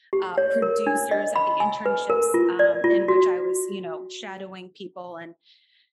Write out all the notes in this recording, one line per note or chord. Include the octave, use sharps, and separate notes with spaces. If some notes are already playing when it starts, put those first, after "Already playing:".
G4
C#5
A#4
D4
D#5
B5
G#5
B4
A#4
F4
D5
F4
F#4